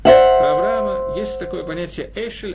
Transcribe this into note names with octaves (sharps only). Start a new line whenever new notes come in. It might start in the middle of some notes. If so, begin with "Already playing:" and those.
C5 E5 F#5